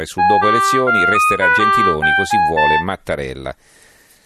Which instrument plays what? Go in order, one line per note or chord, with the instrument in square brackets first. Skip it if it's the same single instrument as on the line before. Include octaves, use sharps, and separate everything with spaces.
[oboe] G#5
G4
F5
D#6
B4
G4
G5
G#5
A5